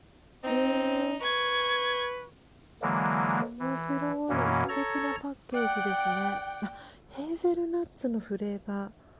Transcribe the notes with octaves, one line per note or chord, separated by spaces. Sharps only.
C4 D#4
B4 C#6 G#6
D3 E3 F#3 G#3 A#3
E3
F#2 B2 E3 A#3 C#4
A4 C#5 A#5 G#6
D5 F#5 G5